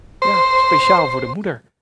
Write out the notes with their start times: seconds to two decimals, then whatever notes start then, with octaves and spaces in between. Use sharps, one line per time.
0.22 C5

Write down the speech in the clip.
ja, speciaal voor de moeder